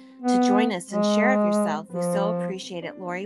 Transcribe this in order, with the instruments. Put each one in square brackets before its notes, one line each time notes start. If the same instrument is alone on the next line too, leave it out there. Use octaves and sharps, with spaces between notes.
[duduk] B3
G#3
F3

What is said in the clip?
to join us and share of yourself. We so appreciate it, Lori.